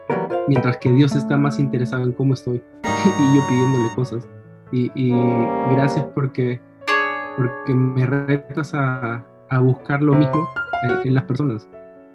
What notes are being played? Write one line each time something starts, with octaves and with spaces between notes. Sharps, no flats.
E3 F#3 G3 A#3 B3 A#4
F4 A#4 C5 C#5 F5
A4 B4 D#5 F#5 G5
C3
A3
G#2 F#3 G3 A3 A#3 D#4 A#5
A1 G3 A#3 C#4 C5
D4 G#4 C#5
C3
C6
F6
F5
F#4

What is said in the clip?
mientras que Dios está más interesado en cómo estoy. y yo pidiéndole cosas. Y, gracias porque, porque me retas a, a buscar lo mismo en, las personas,